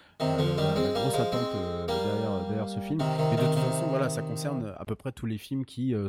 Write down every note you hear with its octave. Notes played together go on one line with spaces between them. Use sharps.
C3 D#3
D3 F3
D#3 G3
G#3 C4
G3 A#3
F3 G#3
G#3 C4
G3 A#3
C3 D#3
C3 D#3
C3 D#3
C3 D#3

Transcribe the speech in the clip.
euh, la, la grosse attente euh, derrière derrière ce film. Mais de toute façon, voilà, ça concerne à peu près tous les films qui euh,